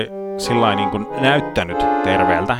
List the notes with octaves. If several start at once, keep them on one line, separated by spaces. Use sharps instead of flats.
G3
C4 C#4 G#4 B4 C#5
D3 F3 D#4 G#4 B4
C#4 D4 F4 G#4 A4 C5